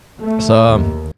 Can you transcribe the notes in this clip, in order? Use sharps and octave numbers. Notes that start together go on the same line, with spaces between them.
A3
D#2